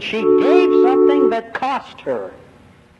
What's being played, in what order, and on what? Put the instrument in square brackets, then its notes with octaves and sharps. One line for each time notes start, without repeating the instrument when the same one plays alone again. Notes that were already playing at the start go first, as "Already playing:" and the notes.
[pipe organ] D4 F#4 A4